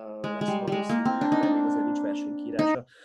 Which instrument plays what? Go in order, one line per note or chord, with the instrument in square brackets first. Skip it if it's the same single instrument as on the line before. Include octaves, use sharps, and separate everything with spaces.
[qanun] G#3
G#3
G3
G3 G#3
A#3
C4
D4
D#4
D4
D#4